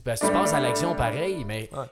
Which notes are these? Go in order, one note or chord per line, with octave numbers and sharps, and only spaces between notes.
G3 A3 D4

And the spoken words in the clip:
Parce que tu passes à l'action pareil, mais Ouais.